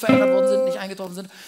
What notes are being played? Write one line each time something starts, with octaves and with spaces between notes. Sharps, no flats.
C4